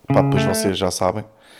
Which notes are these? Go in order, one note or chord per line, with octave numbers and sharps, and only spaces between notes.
C#3
A3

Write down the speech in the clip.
Pá, depois vocês já sabem.